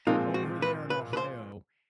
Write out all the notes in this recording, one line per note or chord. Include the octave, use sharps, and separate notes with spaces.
A#2 F3 G#3 C4 D#4 F4
F#4
B4
B4
B4
C5